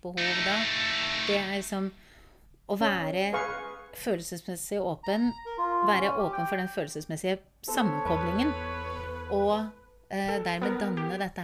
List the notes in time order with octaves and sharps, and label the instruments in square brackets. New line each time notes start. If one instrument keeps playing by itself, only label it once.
[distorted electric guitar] A3 D#4
[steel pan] C#4
G#4 B4 F5 C#6
[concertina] A#5
A#4
F4
C#4
G4
G5
[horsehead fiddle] B3 C#5 [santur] A4 C5
[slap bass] E2 [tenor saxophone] B4
[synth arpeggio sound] A4
B3 A#4
G4